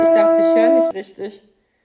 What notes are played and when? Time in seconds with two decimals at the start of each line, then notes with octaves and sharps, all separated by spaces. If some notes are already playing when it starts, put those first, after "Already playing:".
Already playing: E4